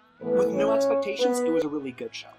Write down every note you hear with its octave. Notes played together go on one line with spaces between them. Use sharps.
A2 E3 A3 B3 B4
C#4 C#5
B3 B4